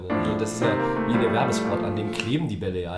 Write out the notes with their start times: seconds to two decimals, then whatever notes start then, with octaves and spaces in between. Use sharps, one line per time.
0.10 A2 F3 D4
0.61 C3 D#3 C4
0.79 A#3
0.96 A3
1.13 A2 F3 G3
1.26 A3
1.40 G3
1.52 A3
1.65 A#2
1.70 F3